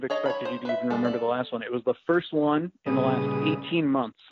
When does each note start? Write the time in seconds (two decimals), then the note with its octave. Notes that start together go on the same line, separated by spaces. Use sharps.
0.10 G#4 C#5 D#5
0.26 C#5 B5
0.45 C5
0.65 B4 E5
0.90 G3 G#3 A4
1.05 A4 D5
2.86 A#2 C#3 G3 G#4 B4 D#6